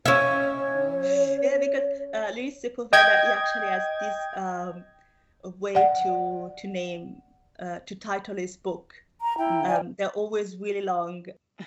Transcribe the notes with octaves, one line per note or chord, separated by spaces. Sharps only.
C#4 C#5 E5
D#5 G5 G#6
D5 F#5
A#5
E4 G5
D5 G#5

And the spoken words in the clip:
Oh. yeah, because uh, Luis Sepulveda he actually has this um, a way to to name uh, to title his book. Mm. Um, they're always really long.